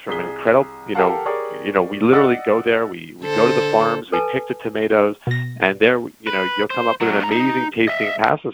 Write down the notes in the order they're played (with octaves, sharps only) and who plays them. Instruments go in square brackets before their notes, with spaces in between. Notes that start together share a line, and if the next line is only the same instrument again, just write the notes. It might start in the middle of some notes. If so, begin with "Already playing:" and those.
[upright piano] C2 G#4 B6 G7
G4 A4 A#4 F5 F#5 A5
G4 G#4 A#4 C#5 D5
D5 D#5 F#5 E6 F#6 A6
[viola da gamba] D3 A4 C5
[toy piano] A4 B4 G#5 A5
[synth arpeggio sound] B2 A#6
[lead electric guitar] B4
C5
C2 F#3
G2 A#5
D#4
D#5 E5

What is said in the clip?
from an incredible, you know, you know, we literally go there. We we go to the farms. We pick the tomatoes, and there, you know, you'll come up with an amazing tasting pasta